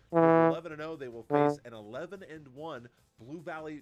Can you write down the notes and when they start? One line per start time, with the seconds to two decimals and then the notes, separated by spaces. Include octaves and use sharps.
0.14 E3
1.31 D3